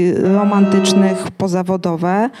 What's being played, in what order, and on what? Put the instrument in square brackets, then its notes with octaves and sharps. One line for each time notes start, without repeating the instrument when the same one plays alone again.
[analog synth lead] G3 [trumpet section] D#4 G4 E5
[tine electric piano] F#4 D#5